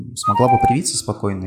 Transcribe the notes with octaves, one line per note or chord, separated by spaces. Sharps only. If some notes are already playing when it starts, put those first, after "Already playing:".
D#6
A#5
G5